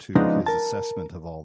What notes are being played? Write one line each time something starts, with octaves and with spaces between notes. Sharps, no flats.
C#3 F3 G#3 B3 D4 D#4
A#4 A5